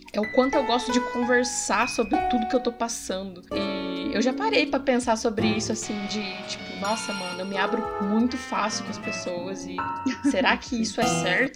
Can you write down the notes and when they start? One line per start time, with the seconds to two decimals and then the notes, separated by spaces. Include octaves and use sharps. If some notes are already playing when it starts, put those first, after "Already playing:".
0.23 B6
0.53 A4
0.89 B4
1.22 G#5
1.82 D#7
2.13 F#4
3.51 C#4 E4 A4 D5
5.38 A2 F3 F4 G4
5.83 G#3 F#4
6.59 F#2 F#5
6.84 A4 B4 F6
7.52 E3 G#4 A4
8.28 C4
8.70 G3 A#3
8.86 G#2 F3 G#3
9.03 F3 F#3 C#4 E5
9.37 F3 C#4
9.78 A#5 E6 F#6
11.02 E3 B3 F4 F5 G5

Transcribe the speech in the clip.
é o quanto eu gosto de conversar sobre tudo que eu tô passando. E eu já parei para pensar sobre isso, assim, de tipo, nossa, mano, eu me abro muito fácil com as pessoas e será que isso é certo?